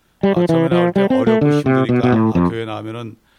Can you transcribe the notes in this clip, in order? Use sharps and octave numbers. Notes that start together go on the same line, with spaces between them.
G3
F3
E3
F3
G3
C4
A3
D3
C3
B2
B2
A2
F2